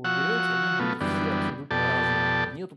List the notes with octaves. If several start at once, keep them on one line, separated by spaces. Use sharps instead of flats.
F3 F#4 F#5 C#6 E6
B2 F#3 A3 B3 F4
F#2 D3 E3 G3 B3 D4
F2 B2 G4 A4 D5 A5